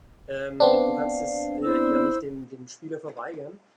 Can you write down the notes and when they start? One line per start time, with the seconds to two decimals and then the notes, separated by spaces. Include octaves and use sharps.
0.60 B3 C4 D4 F5
1.63 E4 C5 E6